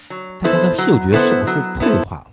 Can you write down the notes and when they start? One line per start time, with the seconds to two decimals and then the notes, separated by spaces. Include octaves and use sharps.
0.10 F#3
0.44 B3 E4 A4 C5
0.78 F#3
1.12 B3 E4 A4 C5
1.47 F#3
1.80 B3 E4 A4 C5